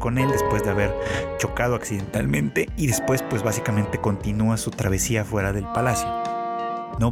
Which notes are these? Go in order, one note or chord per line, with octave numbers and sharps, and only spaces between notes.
G#3 C#4 A#4 D5 B5
A2 E3 C#4 E5
A#3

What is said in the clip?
con él después de haber chocado accidentalmente y después pues básicamente continúa su travesía fuera del palacio, ¿no?